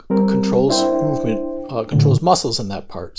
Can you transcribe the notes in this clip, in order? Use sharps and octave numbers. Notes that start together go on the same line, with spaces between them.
G3 C4 A#4
D4 E4 C5 G5
A2 D3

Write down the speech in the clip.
controls movement, uh, controls muscles in that part.